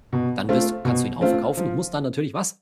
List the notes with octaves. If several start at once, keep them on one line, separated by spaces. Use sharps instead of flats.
B2
A3 C4 F4
B2
A3 C4 F4
F3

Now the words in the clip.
Dann wirst, kannst du ihn auch verkaufen und musst dann natürlich was?